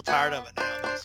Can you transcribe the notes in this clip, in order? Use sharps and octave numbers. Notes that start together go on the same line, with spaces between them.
B3 F#5 G#5
D4 C5
D4 C5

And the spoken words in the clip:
tired of it now, but it's